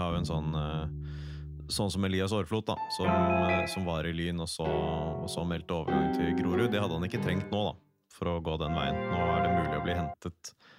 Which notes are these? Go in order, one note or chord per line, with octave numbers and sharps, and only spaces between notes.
D2 D3
A5
F3 G3 G#3 E5 E6
G#5
B6 D7 D#7
C#3 F#3 E4 F#4 E5 F#5
F#3 G3 C4 D#4 F#4 G4
B3 C#4 F#4
A#2
G#2 D3 G3 A4
A#2 G3 A#3 G4 C5 F5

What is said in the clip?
har jo en sånn eh, Sånn som Elias Aarflot, da, som, eh, som var i Lyn og så, og så meldte overgang til Grorud. Det hadde han ikke trengt nå, da, for å gå den veien. Nå er det mulig å bli hentet